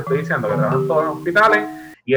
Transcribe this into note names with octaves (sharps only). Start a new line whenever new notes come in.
E3
D3 D#3 F3 B3
G4
D#4
D#4 E5 F#5 C6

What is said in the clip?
estoy diciendo, que trabajan todos en hospitales y